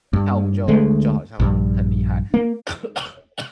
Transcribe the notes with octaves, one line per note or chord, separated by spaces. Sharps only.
G2
D2 G#3 A3
A#1 G2
A#3